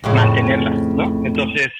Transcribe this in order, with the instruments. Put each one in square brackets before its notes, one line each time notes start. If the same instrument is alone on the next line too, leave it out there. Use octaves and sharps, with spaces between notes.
[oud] F2 A2 C#3